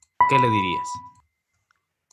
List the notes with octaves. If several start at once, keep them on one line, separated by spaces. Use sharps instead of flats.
B5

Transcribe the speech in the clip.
¿qué le dirías?